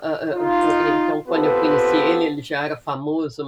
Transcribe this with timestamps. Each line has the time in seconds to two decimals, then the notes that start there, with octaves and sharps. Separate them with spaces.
0.35 D#4 F4
1.28 B3 C4 F4 G4 A4 B4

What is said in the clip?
ah, ah, então, quando eu conheci ele, ele já era famoso,